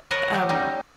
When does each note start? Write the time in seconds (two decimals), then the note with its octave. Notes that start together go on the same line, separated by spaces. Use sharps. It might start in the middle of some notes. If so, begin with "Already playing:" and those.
0.11 A#4 B4 C#5 D#5 A5
0.33 F#3 A3 G4
0.49 G3 C#4 D#4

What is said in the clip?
um,